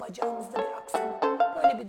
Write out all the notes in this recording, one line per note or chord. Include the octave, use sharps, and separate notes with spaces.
A#3
A4 C#5
G3 A3 F#4
C#4 A4 C5
F5
F5